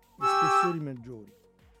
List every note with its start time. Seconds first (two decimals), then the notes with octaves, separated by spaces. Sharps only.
0.21 G4 G#5 C#6 E6